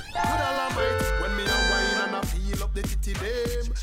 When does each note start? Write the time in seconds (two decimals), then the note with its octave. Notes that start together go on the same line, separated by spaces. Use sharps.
0.15 F4 F5 G#5 A5
0.78 A4 C5 F#5
1.46 A3 B3 G5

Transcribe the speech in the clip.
with all her might. When me a wine and I feel up the titty them.